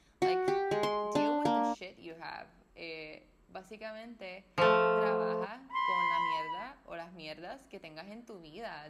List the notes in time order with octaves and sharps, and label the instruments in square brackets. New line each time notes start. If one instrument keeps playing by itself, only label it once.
[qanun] F#4
G4
G#3
C6
D4
A#3
[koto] F3 A3
[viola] B5 [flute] C6